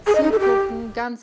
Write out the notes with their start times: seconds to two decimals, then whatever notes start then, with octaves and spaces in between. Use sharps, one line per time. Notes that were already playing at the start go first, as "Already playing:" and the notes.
0.07 G#4
0.15 D#5
0.23 D#4
0.32 A4
0.40 G4